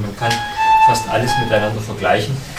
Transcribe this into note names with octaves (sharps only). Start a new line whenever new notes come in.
G#5
A5
G#5